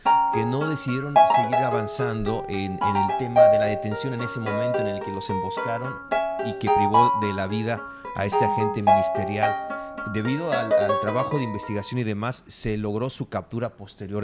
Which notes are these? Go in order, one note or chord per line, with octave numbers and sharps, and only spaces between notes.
C#4 G5 A#5
G#4
C#4
C#4
C#4 E5 G#5
A#5
E5 G#5
B4
E5 G#5
G#4
G#4
G4
G4
C#4 G#5 B5
G5 A#5
G4 E5 G#5
C#4 D#5 G5
G4
A#4
C#4
C#4 B4 D#5
G4
A#4
A#4
C#4 B4
C#4
C#4 E5 G#5
G4
G#4 G5 A#5
C#4 G#5 B5
C#4
G#4
C#4
B4
G#4 G5 A#5
G#4
C#4 E5 G#5
G4
C#4 D#5 G5
C#4
C#4
A#4
C#4 C#5 E5
B4 D#5
G4
C#5
D#4 B4
C#5
A#4 B4
A#4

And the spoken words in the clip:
que no decidieron seguir avanzando en, el tema de la detención en ese momento en el que los emboscaron y que privó de la vida a este agente ministerial. Debido al, trabajo de investigación y demás, se logró su captura posterior.